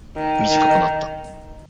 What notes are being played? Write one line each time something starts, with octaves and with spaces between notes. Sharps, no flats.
D#3
D#3